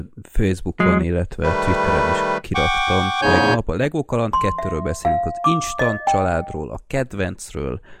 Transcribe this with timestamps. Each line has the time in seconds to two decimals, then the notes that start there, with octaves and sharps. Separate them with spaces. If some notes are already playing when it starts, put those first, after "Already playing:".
0.80 F#3 G#3
1.43 D#3 G3 A3 B4
2.55 F#5 G5 C#6 D6
3.22 E2 G#2 C#3 C#5 G#5 G6
4.33 C6
4.58 E5
5.05 F5
5.44 D6
5.79 D#5
6.07 G5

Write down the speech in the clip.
Facebookon, illetve Twitteren is kiraktam tegnap. A Lego Kaland 2-ről beszélünk, az Instant családról, a Kedvencről,